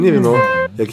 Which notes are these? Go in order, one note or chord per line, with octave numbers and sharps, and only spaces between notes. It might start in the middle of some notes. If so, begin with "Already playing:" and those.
C5